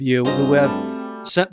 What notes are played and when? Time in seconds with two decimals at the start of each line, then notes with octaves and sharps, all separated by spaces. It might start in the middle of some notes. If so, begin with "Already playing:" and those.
0.25 G2 F#3 G#3 C4 F4 C5 D#5 F5
0.64 G3 A3 A5